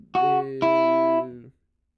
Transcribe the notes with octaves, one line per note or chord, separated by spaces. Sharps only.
F#4
E4